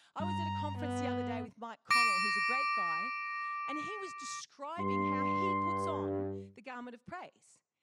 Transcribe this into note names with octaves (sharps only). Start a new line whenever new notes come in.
G2 A#5
B3
D6 A#6 D7
G2 C6